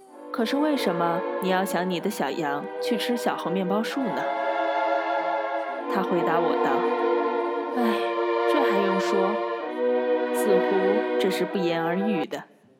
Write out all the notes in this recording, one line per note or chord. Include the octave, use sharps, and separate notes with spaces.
B3 D4 F4 A4 C#5
D#4 G4 B4
E4 G#4 C#5 F5 A5
B3 D4 F4 A#4
F4 A#4 D5
B3 D#4 F#4 B4
E4 G4 B4